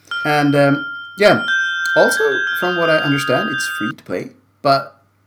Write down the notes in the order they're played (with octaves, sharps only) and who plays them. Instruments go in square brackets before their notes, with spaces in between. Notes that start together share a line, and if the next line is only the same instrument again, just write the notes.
[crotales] F6
F6
G6
G#6
G6
F6
D#6
D#6
G6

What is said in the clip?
and um, yeah. Also, from what I understand, it's free to play, but